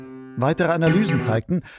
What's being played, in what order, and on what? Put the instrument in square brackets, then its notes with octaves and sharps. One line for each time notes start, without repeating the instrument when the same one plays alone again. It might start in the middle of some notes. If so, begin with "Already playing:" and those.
Already playing: [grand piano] C3
[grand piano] C3 [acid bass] E3
[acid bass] E3
[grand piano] B2